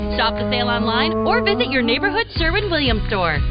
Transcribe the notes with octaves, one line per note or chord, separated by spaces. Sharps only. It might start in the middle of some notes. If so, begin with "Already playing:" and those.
Already playing: G#3
A3
B3
C4
C4
D4
D4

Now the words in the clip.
Shop the sale online or visit your neighborhood Sherwin Williams store.